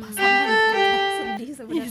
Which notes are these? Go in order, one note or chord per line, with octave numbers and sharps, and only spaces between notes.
G4
A4
G4